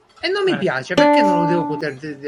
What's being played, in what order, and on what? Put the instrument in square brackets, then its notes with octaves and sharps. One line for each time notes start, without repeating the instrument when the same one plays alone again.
[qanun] D4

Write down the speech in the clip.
e non mi eh. piace, perché non lo devo poter